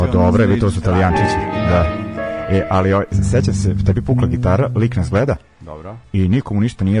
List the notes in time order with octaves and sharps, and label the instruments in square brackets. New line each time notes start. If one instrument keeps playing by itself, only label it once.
[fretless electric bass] A#3
[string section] F2 D3 D#3 [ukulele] G4 C#5 G#5 [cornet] A5
[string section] A2 D#4 [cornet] D#5
[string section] D#3 [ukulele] C#5 [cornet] E5
[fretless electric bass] D2 G2
B2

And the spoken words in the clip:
O, na dobro je, vi to su Italijančići. Da. kako E, je. ali o, sećam se, tebi pukla gitara, lik nas gleda Dobro, i nikomu ništa nije